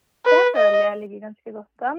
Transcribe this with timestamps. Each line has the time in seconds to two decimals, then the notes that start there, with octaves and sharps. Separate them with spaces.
0.25 B4
0.57 D#5